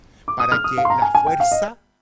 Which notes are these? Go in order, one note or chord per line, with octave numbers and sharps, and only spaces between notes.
D6
D#6
F6
D#6
F5
C6
A#5
G#5
G#5
G5
F5
D#5